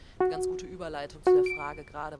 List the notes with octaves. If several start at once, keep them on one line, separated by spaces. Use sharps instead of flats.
F#4
F#4
D7